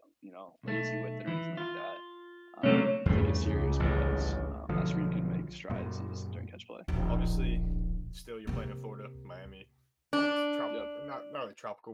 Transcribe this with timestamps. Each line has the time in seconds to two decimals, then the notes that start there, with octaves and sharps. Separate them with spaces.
0.63 B1 A3
1.27 E3
1.57 F4
2.63 C3 F#3 A3 A#3 C#4
3.06 E2 G2 C#3 A3
3.42 C#2 C#3
3.80 A1 D2 G2
4.69 B1 D3 F3 F#3
5.70 F#2 A#2
6.88 D1 A#1
8.47 C3 A#3
10.13 D4